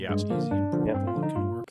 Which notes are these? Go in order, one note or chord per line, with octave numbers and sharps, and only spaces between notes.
G2 G#3
D3 F3 A#3
G2 D4
D3 F3
G2 C4
F4
D3 F3
D#4
G2 F4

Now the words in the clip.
Yeah. It's easy and portable and can work.